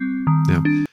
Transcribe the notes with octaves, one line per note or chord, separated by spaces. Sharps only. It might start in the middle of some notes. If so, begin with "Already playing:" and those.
Already playing: G3 C4
D#3
D4